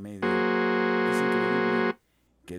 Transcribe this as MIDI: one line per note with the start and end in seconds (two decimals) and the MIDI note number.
0.22 1.91 54
0.22 1.91 58
0.22 1.91 66
0.22 1.91 68
0.22 1.91 72